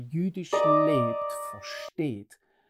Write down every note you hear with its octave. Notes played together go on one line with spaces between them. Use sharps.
D5 D#5 A#5 D6